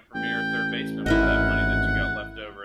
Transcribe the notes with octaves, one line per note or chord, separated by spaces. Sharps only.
A1 G5
G#1 E4 A#4 D#5 F#5